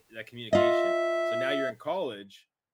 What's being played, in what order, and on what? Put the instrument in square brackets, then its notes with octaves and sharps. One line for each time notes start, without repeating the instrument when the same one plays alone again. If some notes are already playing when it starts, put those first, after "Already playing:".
[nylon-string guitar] F4 D#5 [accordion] E5